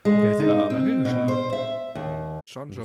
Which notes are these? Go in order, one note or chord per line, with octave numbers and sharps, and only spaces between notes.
G#3
D#4
C4
B2
C5
E5
D#2